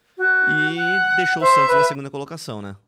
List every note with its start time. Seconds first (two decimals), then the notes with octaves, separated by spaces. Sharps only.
0.18 F#4
0.76 F#5
1.40 C5 E5
1.67 B4